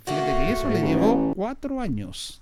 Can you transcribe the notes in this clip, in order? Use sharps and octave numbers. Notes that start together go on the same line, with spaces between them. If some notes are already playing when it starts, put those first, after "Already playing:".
A3 A#3 F#4
A1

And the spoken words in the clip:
Fíjate que eso le llevó ¿eh? cuatro años.